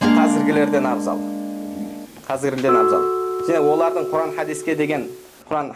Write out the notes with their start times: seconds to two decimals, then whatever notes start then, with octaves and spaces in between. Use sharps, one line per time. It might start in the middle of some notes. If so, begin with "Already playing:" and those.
0.01 G#3 A#3 D4 A#4 F5
2.68 F#4 A4 C6 E6